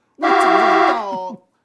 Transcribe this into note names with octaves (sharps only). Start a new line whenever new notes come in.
E4 F#4 G4 E5 F5